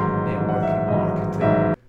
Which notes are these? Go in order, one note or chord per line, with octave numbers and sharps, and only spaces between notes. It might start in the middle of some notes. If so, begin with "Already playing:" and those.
Already playing: A1 G#2 D#3 F#3 C6
A1 G#2 D#3 F#3
F#5
E5
E5
A1 G#2 D#3 F#3 D#5
A1 G#2 D#3 F#3 E5